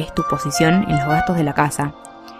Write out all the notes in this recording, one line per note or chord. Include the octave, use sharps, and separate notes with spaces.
D6
F5
F5
F#5